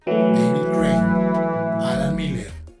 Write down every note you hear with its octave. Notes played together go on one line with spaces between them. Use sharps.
E3 F#3 A3